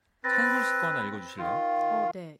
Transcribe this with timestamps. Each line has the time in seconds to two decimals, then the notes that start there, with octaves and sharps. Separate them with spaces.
0.24 C4 B4 A6 A#6
1.39 D#3 F4